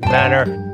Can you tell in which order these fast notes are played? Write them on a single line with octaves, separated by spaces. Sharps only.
G5 A5 C5 F#5 C#5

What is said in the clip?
manner.